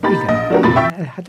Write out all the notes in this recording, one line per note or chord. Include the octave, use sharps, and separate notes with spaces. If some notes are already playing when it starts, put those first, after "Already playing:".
A#3 D#4 G4 B5 A6
A#1 D#5 A#6
F3 A3 D4 F#4 G4 A#4
F1 A#2 B5 A6
E5 G5 C#6 E6 B6